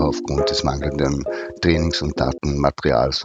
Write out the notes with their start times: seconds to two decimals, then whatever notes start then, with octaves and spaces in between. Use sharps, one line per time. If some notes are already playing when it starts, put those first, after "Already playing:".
Already playing: B3 D4 F4
0.38 G#4 C5 E5
0.82 G#4 C5 E5
1.26 F4 G#4 C5 D#5
1.72 F4 G#4 C5 D#5
2.16 C4 F4 G#4 B4 D#5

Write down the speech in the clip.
aufgrund des mangelnden Trainings- und Datenmaterials.